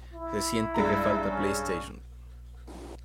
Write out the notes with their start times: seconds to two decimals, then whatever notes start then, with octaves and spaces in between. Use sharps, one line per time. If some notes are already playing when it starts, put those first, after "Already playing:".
0.13 E4
0.74 G2 G#3 A#5
1.29 C#4